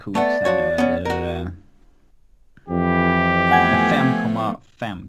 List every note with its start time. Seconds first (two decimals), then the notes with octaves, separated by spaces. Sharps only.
0.15 A3 B3 D5 F#5
0.45 F3 F#4 C#5
0.78 B3 C#4
1.05 F#4 A#4
2.68 F2 E3 G4
3.51 F3 A3 B3 F#5 G#5 G#6